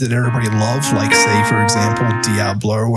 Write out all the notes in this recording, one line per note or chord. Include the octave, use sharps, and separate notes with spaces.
A3 D#4 G#5
C#4
A#3 A#4
C4 D#4 F4